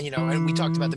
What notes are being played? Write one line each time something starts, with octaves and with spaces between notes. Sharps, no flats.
E3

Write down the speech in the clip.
you know, and we talked about the